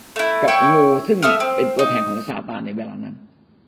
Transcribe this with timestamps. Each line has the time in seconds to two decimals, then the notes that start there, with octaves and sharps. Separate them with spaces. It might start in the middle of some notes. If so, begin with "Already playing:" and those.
0.16 A3 E4
0.48 E4 C#5 G5 C#6
1.22 A4 E5 D#6 F6
1.40 C4
1.79 D#4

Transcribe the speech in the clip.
กับงูซึ่งเป็นตัวแทนของซาตานในเวลานั้น